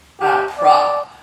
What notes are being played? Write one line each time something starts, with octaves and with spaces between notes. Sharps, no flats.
G4
D5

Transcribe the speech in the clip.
uh, prop.